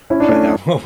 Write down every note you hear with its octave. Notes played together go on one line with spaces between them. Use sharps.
C#4 E4
D4
A3 C#4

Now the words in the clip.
I have.